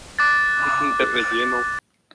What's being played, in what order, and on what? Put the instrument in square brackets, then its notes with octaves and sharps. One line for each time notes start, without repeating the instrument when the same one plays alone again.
[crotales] D6 F#6 A6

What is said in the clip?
De relleno.